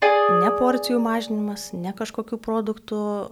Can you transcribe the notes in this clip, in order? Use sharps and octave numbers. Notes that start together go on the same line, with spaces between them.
G#4 D5 G#5 D#6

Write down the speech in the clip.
Ne porcijų mažinimas, ne kažkokių produktų